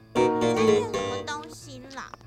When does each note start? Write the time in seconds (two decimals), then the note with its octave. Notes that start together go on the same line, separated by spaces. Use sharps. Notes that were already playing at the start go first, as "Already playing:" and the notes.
0.15 B2 A#3 D#4 F#4 A#4
0.42 A#2
0.57 A2
0.68 G#2
0.94 G2